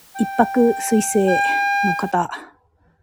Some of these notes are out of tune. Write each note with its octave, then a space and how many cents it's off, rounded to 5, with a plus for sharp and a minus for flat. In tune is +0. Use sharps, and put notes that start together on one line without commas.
G5 +0
G5 +45